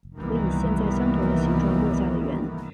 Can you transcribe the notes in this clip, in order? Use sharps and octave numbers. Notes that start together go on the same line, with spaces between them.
C2 D#3 E3 G3 A#3 B3